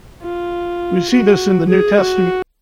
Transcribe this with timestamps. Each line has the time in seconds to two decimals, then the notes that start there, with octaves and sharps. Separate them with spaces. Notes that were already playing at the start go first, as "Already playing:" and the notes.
0.23 F4
1.11 F#4
1.69 G#4
1.98 F#4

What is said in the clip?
We see this in the New Testament